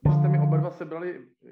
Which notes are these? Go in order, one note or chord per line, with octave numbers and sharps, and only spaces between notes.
D3 F3